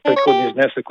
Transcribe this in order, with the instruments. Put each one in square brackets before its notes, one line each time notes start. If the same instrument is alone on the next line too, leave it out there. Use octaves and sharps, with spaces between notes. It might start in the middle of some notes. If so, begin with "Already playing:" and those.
[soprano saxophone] D4
C#5
G4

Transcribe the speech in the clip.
predhodni znesek